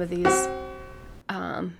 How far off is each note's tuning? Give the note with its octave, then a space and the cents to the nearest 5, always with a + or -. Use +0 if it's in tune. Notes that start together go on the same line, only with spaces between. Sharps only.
C4 +25 F#4 +40 F#5 +0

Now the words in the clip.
of these um,